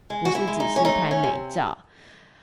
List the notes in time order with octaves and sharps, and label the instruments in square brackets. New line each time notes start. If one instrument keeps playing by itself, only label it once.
[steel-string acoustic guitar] G#3
F#4
E4
G#3
D#4
C#4
A3 D#4
C#4
C3